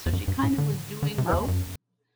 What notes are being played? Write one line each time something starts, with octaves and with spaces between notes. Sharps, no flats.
E2
F#2
G2
A2
D3
D3
C3
E2
F#2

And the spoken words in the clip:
So she kind of was doing Wow. both.